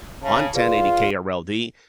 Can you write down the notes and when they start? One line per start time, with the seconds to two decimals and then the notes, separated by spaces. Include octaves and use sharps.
0.23 C#3 A5
0.54 F4 G#4 B4 D5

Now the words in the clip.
on 1080 KRLD.